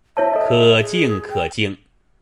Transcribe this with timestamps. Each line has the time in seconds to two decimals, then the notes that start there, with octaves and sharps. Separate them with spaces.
0.17 E4 C#5 E5 A5
0.33 A4 D#5
0.80 G#4
1.31 G5